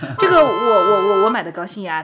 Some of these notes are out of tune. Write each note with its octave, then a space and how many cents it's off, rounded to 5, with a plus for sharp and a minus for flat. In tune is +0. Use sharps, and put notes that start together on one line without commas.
A4 +0 C6 -10 E6 +0